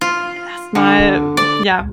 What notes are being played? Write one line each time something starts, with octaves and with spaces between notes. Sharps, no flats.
F4
D3
D5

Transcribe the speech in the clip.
erstmal, ja,